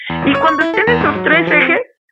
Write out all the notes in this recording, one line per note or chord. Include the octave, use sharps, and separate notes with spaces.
E2
G1
C#5
C#6
E4
A4
E2
G#2
F#3
E3
F3
C4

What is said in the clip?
Y cuando estén esos tres ejes,